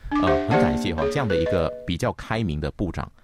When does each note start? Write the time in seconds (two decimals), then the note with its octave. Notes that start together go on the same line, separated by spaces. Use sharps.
0.12 D4 D6
0.27 G4 C5 E5 F#5
0.51 A#3 G4 C5 D5 F#5 A5
0.98 G#4 C#5
1.30 B4
1.46 D#5